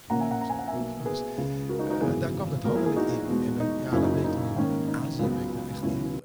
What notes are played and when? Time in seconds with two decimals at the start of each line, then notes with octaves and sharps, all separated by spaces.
0.10 A#1 A#2 A#3 C#4 F#5 A#5
0.20 E5 G#5
0.31 F#5 A#5
0.41 A#5
0.50 G#5
0.59 F#5
0.67 E5 G#5
0.73 B1 B2 F#3 A#3
1.05 G#4 B4
1.37 C#2 C#3 G#3 C#4
1.69 F#4 A#4
1.79 D#4 F#4
1.90 D#4 F#4
2.00 G#1 F#2 C#3 E3 B3 E4 G#4
2.64 A#1 A#2 G#3 B3 F#4 A#4
2.75 E4 G#4
2.86 E4 G#4
2.96 D#4 F#4
3.28 E2 B2 G#3
3.60 D#4
3.92 F#1 F#2 C#3 F#3 C#4 E4
4.02 D#4
4.13 E4
4.24 D#4
4.55 G#2 D#3 A#3 C#4
4.88 D#4
5.19 C#2 C#3 F#3 B3
5.83 C#2 B2 F#3 C#4 E4